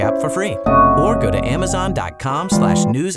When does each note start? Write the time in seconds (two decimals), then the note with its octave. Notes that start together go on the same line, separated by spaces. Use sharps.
0.01 C#4 E4 C5
0.66 F#1 C3 A3 C#4 F#4 D#5
1.69 G5
2.29 B4
2.52 E3 G3 G#3 F4